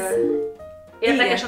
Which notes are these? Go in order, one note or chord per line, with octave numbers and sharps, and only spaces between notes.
A#4
F4
D4
A4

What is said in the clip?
uh, érdekes igen.